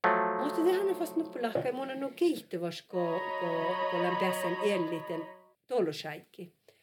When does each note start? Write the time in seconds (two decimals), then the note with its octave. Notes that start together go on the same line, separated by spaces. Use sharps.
0.04 F3 F#3 A3
2.92 F#3 C#5 D#5 A#5 B5